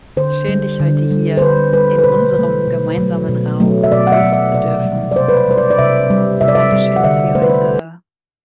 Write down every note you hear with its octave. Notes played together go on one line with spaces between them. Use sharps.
D3 C5
G3
D3
G3
C5
D3 B4
G3 B4
B4
B2 C5
F#3 A3
B2
F#3 A3
B2
F#3 A3
E5
B2 D5
F#5
E5
F#3 A3
E5
C3 D5
G3
D5
C3 C5
B4
C5
G3 C5
D5
D5
C3 E5
G3
C3 E5
D5
E5
G3
F#5
D3 E5
A3 C5
B4
C5